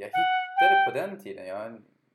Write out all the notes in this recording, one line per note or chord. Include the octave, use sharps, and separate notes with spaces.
F#5
G5